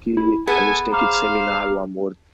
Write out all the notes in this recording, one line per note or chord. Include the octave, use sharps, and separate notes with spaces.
E4
B3 G#4 A4 G#5
C5 F5 A#5 D6 F6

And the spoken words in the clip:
que a gente tem que disseminar o amor